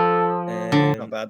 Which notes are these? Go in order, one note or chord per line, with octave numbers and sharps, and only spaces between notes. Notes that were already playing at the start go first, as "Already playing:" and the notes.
Already playing: F3 A4
D3